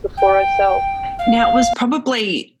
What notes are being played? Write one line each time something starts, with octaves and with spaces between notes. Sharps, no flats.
G5
F5